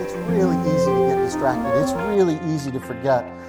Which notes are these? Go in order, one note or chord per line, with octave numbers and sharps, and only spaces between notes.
F3
C4
C5
G4
D#4
A#3
C#5
C4
A#4